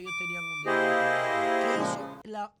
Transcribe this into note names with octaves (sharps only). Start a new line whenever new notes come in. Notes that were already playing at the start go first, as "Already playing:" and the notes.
D6
A#3 E4 G4 G#4 C5 D#5
A#2 C#3 F3 G#3
C#3